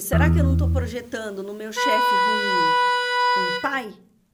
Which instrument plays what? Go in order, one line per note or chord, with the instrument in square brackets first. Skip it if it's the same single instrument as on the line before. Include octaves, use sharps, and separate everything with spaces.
[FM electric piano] E2
[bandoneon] B4 B5